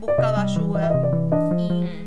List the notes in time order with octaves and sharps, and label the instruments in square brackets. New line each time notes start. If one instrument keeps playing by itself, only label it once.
[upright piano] D5
[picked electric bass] C3 [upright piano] D#5
[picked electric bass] G3
E3
[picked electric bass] E3 [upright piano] D#5
[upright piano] E5
[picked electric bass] C3 [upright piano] D#5
[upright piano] D5
[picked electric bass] E3
[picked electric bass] D4 [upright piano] D#5
[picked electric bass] F3
F3